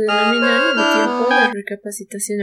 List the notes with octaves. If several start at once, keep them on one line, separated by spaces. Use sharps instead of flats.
G#4 D#5 F6
C5 C#5
D4 E4 G6
B3
G5 G#5